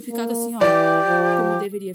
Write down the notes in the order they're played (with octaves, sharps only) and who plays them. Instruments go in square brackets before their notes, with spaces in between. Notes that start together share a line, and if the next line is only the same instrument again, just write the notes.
[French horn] A#3
[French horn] E3 [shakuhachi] G4 [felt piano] D5
[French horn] F3